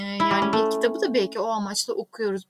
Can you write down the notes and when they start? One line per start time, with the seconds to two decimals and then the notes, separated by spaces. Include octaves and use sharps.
0.20 E4
0.31 G3
0.42 C#4
0.53 A3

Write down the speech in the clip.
yani bir kitabı da belki o amaçla okuyoruz.